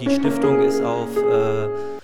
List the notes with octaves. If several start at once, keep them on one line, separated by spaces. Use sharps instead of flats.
C#4 C#5
A#3 A#4
G#4
G#4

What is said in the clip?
Die Stiftung ist auf äh,